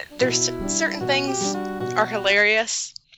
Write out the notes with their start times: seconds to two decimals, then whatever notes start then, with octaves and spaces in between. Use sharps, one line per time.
0.11 D4
0.20 B2 E4
0.60 G3 D4
1.01 B2 F#4
1.28 G4
1.41 G3 D4
1.54 F#4
1.80 B2 F#4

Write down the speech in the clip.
there's certain things are hilarious.